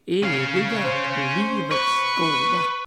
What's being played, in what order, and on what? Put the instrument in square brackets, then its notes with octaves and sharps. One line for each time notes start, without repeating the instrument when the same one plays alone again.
[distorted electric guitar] C#4 F5
[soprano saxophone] C5
[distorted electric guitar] B4 [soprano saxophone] C#6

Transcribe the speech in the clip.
eviga livets gåva